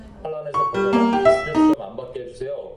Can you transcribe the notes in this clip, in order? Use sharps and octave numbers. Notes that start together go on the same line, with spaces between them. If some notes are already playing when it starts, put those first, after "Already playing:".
C#6
G3
A#3
G4
E5
D#4